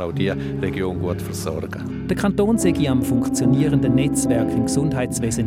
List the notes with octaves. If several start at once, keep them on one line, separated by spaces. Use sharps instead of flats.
C#2 C#3 G3
G2 F3 G#3
C2 C3 F3 G#3
E4
F2 C3 G3 C#4
C4
E4
C#2 C#3 G3 C#4
C4 E4
E2 C3 F3 G#3 C4 E4
C2 A#2 G3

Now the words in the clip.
auch diese Region gut versorgen. Der Kanton sei am funktionierenden Netzwerk im Gesundheitswesen